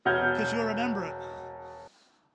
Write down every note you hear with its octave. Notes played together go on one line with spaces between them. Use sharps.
E1 B2 F#5 F6 G6 G#6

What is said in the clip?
because you'll remember it.